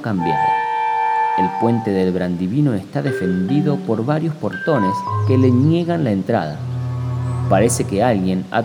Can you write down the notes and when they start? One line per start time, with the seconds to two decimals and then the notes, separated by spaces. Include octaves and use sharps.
0.20 A#4 G5 A5
3.07 G4
3.49 F#3
4.53 G6
4.76 B5
5.07 G#2
6.50 F2 B2